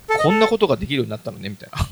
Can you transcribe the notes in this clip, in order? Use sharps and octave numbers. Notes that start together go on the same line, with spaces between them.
A4
D#5
A4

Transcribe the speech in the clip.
こんなことができるようになったのね、みたいな。